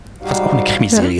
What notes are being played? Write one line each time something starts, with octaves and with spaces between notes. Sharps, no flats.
G#2 G3 D#4 F#4 G4 F5